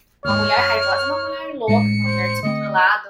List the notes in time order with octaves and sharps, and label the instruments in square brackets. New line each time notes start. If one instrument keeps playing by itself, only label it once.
[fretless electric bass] D#2 G#2 [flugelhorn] C#5 [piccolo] F6
[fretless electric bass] F#2
[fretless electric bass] A1 A2 G#3 [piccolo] C#7
[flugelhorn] C5
[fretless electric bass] D3 A3 C4 [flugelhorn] D#5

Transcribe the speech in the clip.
Uma mulher raivosa é uma mulher louca, uma mulher descontrolada,